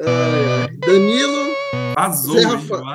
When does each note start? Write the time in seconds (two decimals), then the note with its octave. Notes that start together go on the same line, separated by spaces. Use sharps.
0.07 B2 D5
0.83 B4
0.89 C#5
1.73 B2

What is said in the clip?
Ai, ai. Danilo. Vazou, Zé Rafa...